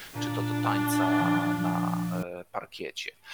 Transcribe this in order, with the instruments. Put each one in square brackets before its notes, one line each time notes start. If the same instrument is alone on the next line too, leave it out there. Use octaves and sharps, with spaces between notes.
[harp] A#2 [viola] D4
[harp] F3